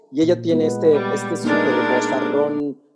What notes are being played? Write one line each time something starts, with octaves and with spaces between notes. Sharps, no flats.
A#2
G#3 B3
G3
G#3 A#3 B3 D4 D#4 A#4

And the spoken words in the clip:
Y ella tiene este, este super vozarrón